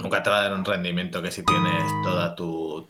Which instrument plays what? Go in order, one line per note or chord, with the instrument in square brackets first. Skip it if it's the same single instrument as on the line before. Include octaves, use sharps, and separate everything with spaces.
[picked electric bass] G#2 D#3 [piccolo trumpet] B5 [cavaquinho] D#6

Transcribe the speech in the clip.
nunca te va a dar un rendimiento que si tienes toda tu,